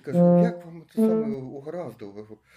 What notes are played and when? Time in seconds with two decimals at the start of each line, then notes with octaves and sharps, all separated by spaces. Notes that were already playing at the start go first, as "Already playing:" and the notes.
0.13 F3
0.97 A3